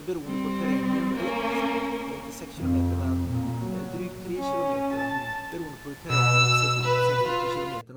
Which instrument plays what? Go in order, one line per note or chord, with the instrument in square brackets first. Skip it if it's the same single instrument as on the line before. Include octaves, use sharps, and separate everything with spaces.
[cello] G3 C4
A#3 C#4
[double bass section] F2
A#2
F#3
[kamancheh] C#4
A5
[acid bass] B2 [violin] E6
[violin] B4
F4